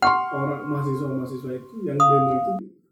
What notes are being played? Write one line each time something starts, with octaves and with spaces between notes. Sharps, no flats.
F#5 C6 C#6 F6
F5 D#6